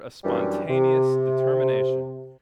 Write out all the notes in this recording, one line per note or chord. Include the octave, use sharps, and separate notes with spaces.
F#2 E3 G3 D4
C3